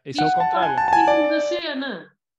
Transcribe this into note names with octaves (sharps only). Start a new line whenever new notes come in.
F#5
A5
G#5
A5
A5
G#5
D5